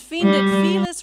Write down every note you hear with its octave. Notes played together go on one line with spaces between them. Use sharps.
G3